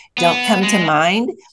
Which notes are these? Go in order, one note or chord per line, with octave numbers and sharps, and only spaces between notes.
B3
G#3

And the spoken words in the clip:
don't come to mind.